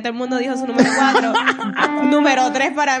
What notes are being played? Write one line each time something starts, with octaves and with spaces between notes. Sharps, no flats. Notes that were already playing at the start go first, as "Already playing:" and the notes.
C4
D4